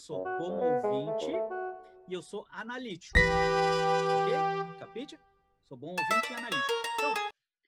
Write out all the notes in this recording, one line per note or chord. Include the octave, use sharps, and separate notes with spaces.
F#2
F#4
F2
B3
G#3
A3
D#2
A3
F#4
E3 G4 B4 A#6 B6
A5
E5
D5
A#5
C#5
A#4
A#5
A4
G#4